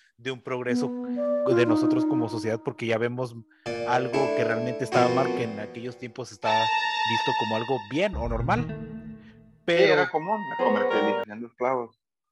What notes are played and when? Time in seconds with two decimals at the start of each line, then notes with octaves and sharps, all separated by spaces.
0.69 B3
1.16 D5
1.49 F4
1.67 D#4
3.66 A#2 D5
4.14 A3 D4 E4
4.92 A#2 F3 B3 C4 F#4
6.44 A5 A#5
8.13 C#2
8.25 G1
8.40 A#2
8.58 D#3
8.69 A3
10.13 A#5
10.59 B3 G#4 C5 C#5
10.90 G3 A#4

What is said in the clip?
de un progreso de nosotros como sociedad porque ya vemos algo que realmente estaba mal, que en aquellos tiempos estaba visto como algo bien o normal. Sí, Pero, era común la comercialización de esclavos.